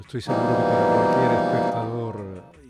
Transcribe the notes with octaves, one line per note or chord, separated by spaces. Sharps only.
B2 E3 F3 G3 A#3 D#4